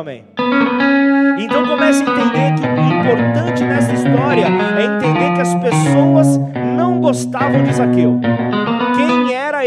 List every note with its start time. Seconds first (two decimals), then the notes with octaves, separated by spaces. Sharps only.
0.39 B3
0.52 C#4
0.61 A#3
0.66 B3
0.80 C#4
1.51 B3
1.64 B3
1.78 C#4
2.07 B3
2.20 A#3
2.34 D#3
2.63 B2
2.78 D#3
2.90 F3
3.00 A#2
3.05 B2
3.19 A#2
3.47 B2
3.61 B2
3.75 A#2
3.89 B2
4.05 C#3
4.17 B2
4.31 F3
4.46 F#3
4.59 G#3
5.04 D#3
5.16 F3
5.72 D#3
5.86 C#3
6.56 B2
7.41 B2
7.54 C#3
7.68 B2
8.24 A#2
8.39 B2
8.53 G#3
8.67 A#3
8.81 B3
9.09 B3